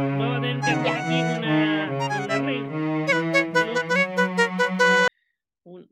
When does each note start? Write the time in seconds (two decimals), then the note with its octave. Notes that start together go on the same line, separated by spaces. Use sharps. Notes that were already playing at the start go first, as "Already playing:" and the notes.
Already playing: C#3
0.62 D#3 G#5
0.73 F#5
0.85 E5
0.96 F#5
1.03 E3
1.45 D#3
1.87 C#3
1.99 A#5
2.09 G#5
2.18 F#5
2.28 C#3 E5
2.70 D#3
3.07 C#5
3.12 E3 B4
3.33 C#5
3.53 E3 B4
3.74 B4
3.89 B4
3.95 F#3 C#5
4.17 B4
4.37 A#4
4.58 B4
4.79 B4